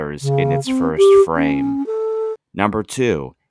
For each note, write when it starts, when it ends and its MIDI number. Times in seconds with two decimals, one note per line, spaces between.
0.22 0.60 49
0.66 0.87 60
0.97 1.21 67
1.36 1.85 61
1.86 2.32 69